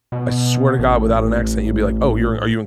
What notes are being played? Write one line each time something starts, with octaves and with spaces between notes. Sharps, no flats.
B2
A1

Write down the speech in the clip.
I swear to God, without an accent, you'd be like, "Oh, you're are you in